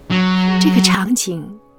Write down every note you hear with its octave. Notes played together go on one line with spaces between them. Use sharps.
F#3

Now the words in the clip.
这个场景